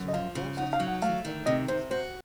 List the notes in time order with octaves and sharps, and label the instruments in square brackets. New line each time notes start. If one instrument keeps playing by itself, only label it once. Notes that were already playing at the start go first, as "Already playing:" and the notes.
Already playing: [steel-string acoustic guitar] F#2
[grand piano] D#5
[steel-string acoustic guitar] F3 [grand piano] F5
[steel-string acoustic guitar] C#3
[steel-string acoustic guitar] D#4 [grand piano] F#5
[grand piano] F5
[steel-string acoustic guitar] F#3
[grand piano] F#5
[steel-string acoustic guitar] A3 [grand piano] F5
[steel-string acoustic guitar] D#3
[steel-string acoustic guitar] C3 [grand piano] D#5
[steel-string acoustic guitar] C3 [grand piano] C5
[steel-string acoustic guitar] F#4 [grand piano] C5